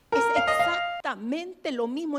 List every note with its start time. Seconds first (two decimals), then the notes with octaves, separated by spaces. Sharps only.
0.12 A#4
0.36 F5
0.47 D#5
0.59 F5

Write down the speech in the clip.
Es exactamente lo mismo.